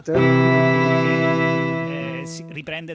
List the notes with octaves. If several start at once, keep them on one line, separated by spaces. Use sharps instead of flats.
C3 E3 E4